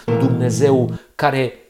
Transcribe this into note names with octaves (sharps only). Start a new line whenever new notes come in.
A#2 E3 A3 A#3 A#4